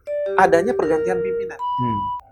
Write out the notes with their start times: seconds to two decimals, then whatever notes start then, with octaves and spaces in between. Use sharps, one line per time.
0.07 D5
0.26 G4
0.83 A#4
1.59 B5